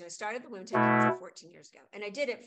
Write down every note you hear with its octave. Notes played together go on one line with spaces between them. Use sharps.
B2 A3 E4